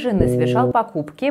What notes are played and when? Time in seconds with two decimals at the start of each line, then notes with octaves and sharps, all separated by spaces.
0.20 B2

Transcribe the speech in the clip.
жены совершал покупки,